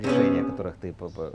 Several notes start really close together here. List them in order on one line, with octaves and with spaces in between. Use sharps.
C3 C#4 B3